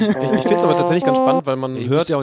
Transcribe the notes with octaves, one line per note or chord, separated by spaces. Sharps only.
C3
F3
C4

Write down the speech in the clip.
Ich, ich, ich finde es aber tatsächlich ganz spannend, weil man Ich hört, ja auch